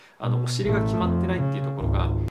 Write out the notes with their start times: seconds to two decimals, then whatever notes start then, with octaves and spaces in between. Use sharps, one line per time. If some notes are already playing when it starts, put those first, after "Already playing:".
0.23 B2
0.63 A1 A3
1.02 F2
1.37 C#3
1.80 G#1 C#2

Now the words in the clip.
あのお尻が決まってないっていうところが